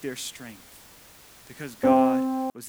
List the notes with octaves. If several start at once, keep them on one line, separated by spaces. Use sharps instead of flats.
C4